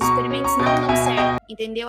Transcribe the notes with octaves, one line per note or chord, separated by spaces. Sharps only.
B2 A#5 C#6
C#4
A#5 C#6
B2
D#5 G5
B2 E5 G#5
G#5
B2 D#5 G5